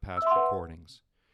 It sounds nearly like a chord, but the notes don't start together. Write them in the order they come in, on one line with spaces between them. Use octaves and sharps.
E6 E5 C6 F#5 B4